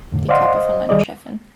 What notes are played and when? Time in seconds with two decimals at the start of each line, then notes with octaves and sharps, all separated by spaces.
0.12 F2 A2 D3
0.29 C5 D5 D#5 F5 F#5 C6
0.56 C5 D#5
0.89 D#3 G3 G#4 D5 D#5